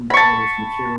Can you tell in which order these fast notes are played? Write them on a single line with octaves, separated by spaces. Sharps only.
B5 C#6 A5